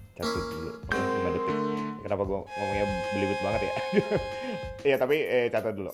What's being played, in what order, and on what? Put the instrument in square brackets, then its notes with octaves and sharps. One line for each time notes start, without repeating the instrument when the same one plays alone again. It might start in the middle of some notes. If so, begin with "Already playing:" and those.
[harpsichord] A#3 C#4 E4
[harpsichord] F#3 [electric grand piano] G#3 C4 [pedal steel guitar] A#4 G6 [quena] C6
[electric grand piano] D3 A3
[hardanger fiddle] C5 G#5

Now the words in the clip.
Catat dulu. Oke, 5 detik. Kenapa gue ngomongnya belibet banget ya? Iya, tapi eh, catat dulu.